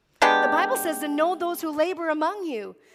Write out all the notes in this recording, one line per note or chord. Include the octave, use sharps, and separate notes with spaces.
G#3 B3 D4 G4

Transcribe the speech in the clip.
The Bible says to know those who labor among you.